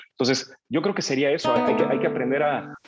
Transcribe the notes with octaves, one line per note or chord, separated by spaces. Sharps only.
D#4
B3
A3
D3